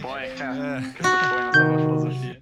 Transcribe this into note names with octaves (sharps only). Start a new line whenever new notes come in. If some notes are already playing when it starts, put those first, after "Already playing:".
C4
F#4 F#6
C3 D#3 G6